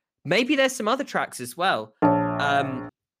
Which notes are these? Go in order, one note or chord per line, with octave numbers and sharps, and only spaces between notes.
A#1 C#5 A5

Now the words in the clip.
Maybe there's some other tracks as well. Um,